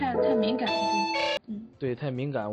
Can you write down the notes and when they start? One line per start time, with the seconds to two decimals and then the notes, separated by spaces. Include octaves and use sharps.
0.14 A4 B4 D#5
0.68 E4 A5
1.15 C#5 D5